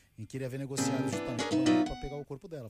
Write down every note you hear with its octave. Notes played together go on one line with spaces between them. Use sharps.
A#2 C#3 C4 D4 G4 G#5
C3 E3 B3 D4
C#4 D4 G#4 A#4
B3 D#4 E5
F#3 B3 D#4 F4 D5 E5
F#5